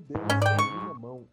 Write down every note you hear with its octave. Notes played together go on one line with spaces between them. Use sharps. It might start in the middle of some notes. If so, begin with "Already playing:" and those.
G#2
C#4
D5 G5
C#6